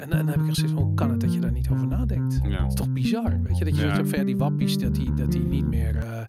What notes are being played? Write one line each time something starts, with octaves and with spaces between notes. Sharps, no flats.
D#3
D#3
D#3
G2
A#3
F3
C2
C3
C2
C3
C2
C2
C3
A#3
F2
F2
D3
G3
G3
D3
G3
D2
D2
F3
D2
D2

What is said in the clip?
En, en dan heb ik echt zoiets van, hoe kan het dat je daar niet over nadenkt? Ja. Het is toch bizar, weet je? Dat je Ja. hebt van ja, die wappies, dat die, dat die niet meer eh,